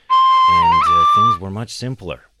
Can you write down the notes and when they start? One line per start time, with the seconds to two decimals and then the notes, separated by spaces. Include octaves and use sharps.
0.10 C6
0.62 A#5
0.72 C6
0.82 E6
0.86 D6